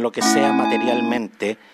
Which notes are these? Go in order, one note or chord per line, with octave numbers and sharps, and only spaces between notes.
A3 C#4 E4 F#5
G#5
G#5
G#5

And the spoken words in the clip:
lo que sea materialmente